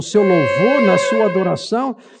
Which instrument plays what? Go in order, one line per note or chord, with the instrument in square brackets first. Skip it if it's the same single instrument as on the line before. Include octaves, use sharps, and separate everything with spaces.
[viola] C5 C#5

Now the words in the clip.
seu louvor, na sua adoração,